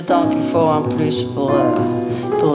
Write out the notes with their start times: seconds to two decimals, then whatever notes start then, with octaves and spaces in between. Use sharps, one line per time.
0.08 C#4 D#4
0.24 B2
0.55 B2
0.86 B2
1.17 B2
1.48 B2 D#4 F4
1.79 B2
2.10 B2
2.23 G4
2.32 G#4